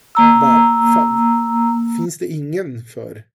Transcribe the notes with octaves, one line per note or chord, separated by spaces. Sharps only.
A#3 A#5 E6